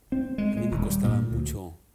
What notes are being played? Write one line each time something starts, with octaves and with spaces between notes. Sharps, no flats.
C4
G#3
G#3
D#1
G3
A#2
D2